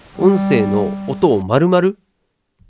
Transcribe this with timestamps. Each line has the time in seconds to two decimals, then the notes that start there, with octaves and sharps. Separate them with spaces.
0.16 G3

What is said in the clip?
う、音声の音を丸々、